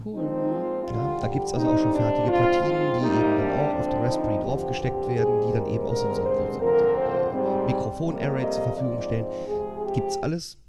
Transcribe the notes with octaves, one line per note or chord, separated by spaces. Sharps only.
A#2 F3 G#3 C4 D#4
F4
F2 D3 G3 F4
G4
D3 G3 C4 D#4
D4
G#2 F3 C4 F4
F4
C3 G3 A#3 D#4
D4
D3 F3 C4
D#4
G2 D3 F3 C4 G4
G4
G#2 G3 C4 G#4
A#4
G2 D3 G#3 C4 A#4
C5
F2 D3 F3 C4 A#4
C5
G#2 G3 C4
F2 C3 G3 A#3
D#5
G#2 F3 C4 D5
C3 F3 G#3 G#4
G4